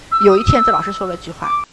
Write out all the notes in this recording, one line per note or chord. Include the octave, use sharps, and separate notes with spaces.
E6
D#6
E6
D6